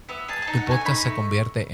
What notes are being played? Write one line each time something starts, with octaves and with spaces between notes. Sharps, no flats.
B3 E5
G#4 A5
A5
D#4
F#5
A3 G#5
D#4 B5
A3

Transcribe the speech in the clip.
tu podcast se convierte